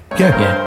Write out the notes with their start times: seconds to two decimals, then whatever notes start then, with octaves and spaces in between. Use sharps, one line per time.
0.11 G2 C#5
0.21 C5
0.32 G2 A#4
0.42 C5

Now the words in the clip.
Yeah, Yeah.